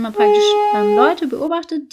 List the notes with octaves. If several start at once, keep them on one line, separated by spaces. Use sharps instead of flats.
G#4